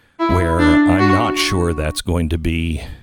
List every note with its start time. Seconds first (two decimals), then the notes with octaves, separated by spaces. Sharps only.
0.19 E4
0.59 D4
0.99 F#4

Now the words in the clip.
where I'm not sure that's going to be.